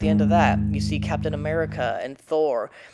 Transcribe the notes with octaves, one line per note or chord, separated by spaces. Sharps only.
D#2 G#2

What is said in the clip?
the end of that. You see Captain America and Thor.